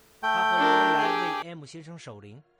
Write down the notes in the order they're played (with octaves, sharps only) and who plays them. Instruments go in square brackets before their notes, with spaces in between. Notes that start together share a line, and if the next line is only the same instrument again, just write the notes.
[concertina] A3 G5
[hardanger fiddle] D4 A#4
G4 G#4